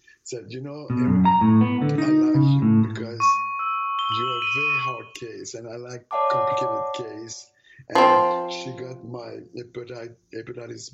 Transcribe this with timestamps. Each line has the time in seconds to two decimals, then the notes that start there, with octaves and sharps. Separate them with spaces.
0.90 B2
1.07 F#2
1.25 A#5
1.41 A2
1.61 B3
1.82 D3
1.98 D#4
2.35 C#3
2.62 A2
3.20 C#6
3.59 E6
3.99 G7
4.12 F#7
4.28 E7
4.42 D#7
4.61 D#7
6.11 C#5 D5 E5 F#5 A5 D6
7.95 F3 C4